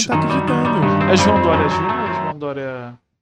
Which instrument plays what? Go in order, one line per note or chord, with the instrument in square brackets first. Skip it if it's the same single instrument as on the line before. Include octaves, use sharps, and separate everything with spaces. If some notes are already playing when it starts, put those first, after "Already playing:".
[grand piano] F#2 [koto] D#3
[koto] G3
D#3
G3
[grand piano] G2 [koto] D#3
[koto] C4
[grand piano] F2 [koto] G3
[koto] C4
[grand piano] F#2 [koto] F#3
[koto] F#3
A3
C4